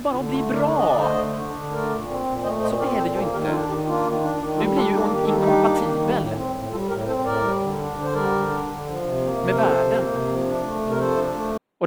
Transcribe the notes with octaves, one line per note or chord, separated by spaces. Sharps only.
D3 D4 F4
A3 D4 F4
D3
A#4 D5
D4
D#5
D3 D5
A3 C5 D#5
D3
D4
D3
A3 A#4 D5
A#2
C4
A#2
A3 C5 D#5
A#2 C5 D#5
C4 A#4 D5
A#2 A4 C5
A#3 A4 C5
D#3 G4 A#4
A#4
D4 F4 A4
D#3 D#4 G4
A#3 D4 F4
D#3
D4
D#3
G3 F4 A4
D4 F4 A4
A#3 D#4 G4
D#3 G4
G3 A4
D#4 G4
D4
A#3
D#3
G3
A2
C4
A2
G3 F4 A4
A2 G4 A#4
C4 A4 C5
A2 A#4 D5
G3
D3
D4
D3
C5
G3 A#4 D5
D3
D4
D3
F3
C3
A#3
C3
A#4
F3 A4 C5
C3
A#3
C3
F3
D4
A3
C3
A#4
F3 A4 C5
D4
A3